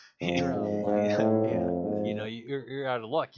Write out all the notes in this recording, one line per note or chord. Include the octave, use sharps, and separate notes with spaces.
F2
G#2
G#2
A2
F2
G#2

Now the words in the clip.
You're out of luck. yeah, Yeah. you know, you're, you're out of luck.